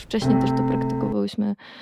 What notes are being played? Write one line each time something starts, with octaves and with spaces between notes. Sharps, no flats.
C3 A3 C4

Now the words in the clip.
Wcześniej też to praktykowałyśmy,